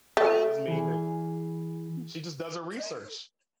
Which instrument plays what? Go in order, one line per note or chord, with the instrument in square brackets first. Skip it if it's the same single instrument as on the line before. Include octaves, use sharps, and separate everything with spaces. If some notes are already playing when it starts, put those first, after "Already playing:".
[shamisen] A3
[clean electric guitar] E3 G#4